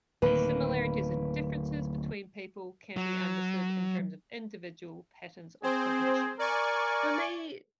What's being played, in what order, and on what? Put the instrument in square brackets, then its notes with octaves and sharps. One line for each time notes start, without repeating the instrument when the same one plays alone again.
[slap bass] D1 D#3 [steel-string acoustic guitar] A#3 B4
[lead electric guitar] F#3
[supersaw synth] C4 C5 [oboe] G#4
[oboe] A#4 [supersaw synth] D5 G#5 C#6